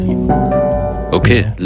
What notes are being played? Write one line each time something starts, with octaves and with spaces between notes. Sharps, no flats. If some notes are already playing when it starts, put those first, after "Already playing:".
Already playing: F#3
B2
C2 F#5
D5